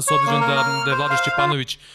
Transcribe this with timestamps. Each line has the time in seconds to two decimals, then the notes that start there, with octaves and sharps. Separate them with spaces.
0.08 C#5
0.27 A#3
0.41 A#4
0.57 F6
0.91 C5
1.10 F5
1.38 F4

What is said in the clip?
s obzirom da, da je Vladoš Čepanović